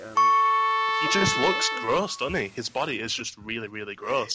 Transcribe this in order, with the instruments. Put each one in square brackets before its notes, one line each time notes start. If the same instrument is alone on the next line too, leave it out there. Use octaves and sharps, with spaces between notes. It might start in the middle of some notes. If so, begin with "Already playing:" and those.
[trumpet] A4 [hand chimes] C#6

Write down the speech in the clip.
Um, He just looks for gross, doesn't he? His body is just really, really gross.